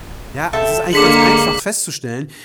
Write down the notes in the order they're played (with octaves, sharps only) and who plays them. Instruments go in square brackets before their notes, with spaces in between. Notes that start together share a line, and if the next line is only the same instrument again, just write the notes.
[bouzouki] A4 E5 G5
[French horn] D3 [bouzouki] G#3 [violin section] A#3 C#7 [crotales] D6 B6 F#7